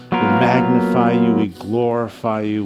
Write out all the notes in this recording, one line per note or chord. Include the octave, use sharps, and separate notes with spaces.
F#3 A#3 B3 F4 A#4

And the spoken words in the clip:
We magnify you. We glorify you.